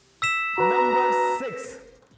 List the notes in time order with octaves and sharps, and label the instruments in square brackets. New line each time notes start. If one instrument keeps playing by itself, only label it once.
[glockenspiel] E6 B6 E7
[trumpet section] D4 A#5 [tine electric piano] F#4 B4